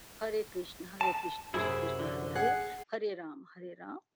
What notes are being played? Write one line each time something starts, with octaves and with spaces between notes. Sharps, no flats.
A5
F#2 C3 E4 G#4
D3
G#4 F#5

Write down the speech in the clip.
हरे कृष्ण हरे कृष्ण कृष्ण कृष्ण, हरे हरे हरे राम हरे राम